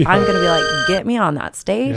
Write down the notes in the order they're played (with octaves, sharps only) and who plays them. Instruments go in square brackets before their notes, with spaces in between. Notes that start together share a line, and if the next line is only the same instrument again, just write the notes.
[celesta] G#4 A#4 [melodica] D#5 [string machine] G6